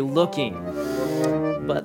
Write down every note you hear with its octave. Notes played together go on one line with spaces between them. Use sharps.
G3 C5
C5
F2
D5
D2 D5
D#5
C3 D5
D#3 C5
C5
D2 D#5
D#5
D2 D5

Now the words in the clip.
looking. But